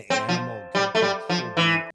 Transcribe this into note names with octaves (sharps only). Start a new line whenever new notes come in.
C4
F3
G3
A3
G3
F3
E3